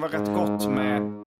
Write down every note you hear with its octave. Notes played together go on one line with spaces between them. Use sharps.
G#2
G#2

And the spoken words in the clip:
vara rätt gott med...